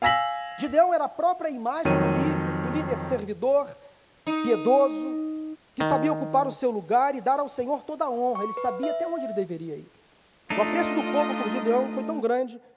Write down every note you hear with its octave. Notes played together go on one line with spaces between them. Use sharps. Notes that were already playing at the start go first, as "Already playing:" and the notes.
F5 G#5 E6 A#6 B6 F#7
F2 D#3 F#3 C#5 D#7
D#4
D#3
C#6
B4
E5
A3 D4 D#4 F4 D#5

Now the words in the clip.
Gideão era a própria imagem do, do líder servidor, piedoso, que sabia ocupar o seu lugar e dar ao Senhor toda a honra. Ele sabia até onde ele deveria ir. O apreço do povo por Gideão foi tão grande